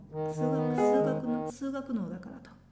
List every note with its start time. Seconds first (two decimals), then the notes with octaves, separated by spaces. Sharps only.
0.12 D#3
0.35 D#3
0.56 B3
0.78 G#3 G#4
0.99 D#3
1.22 D#3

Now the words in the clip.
数学数学の数学脳だからと